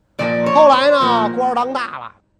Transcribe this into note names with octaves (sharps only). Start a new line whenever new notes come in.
A#2 F3 A#3 D5
C#5
C5
A#2 F3 A#3